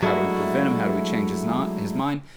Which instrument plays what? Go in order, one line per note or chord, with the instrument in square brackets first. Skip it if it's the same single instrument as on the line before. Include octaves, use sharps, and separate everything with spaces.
[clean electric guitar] F#3 G#3 A3 D4 E4 F#4